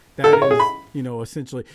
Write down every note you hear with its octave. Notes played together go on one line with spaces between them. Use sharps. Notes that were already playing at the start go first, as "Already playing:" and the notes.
A4
A#4
C#5
G#4
B5